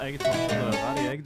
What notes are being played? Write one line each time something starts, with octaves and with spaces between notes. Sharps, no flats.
F#4 E5
B2 E3 E4
D2 A#2 G#3
C#4 A4
D4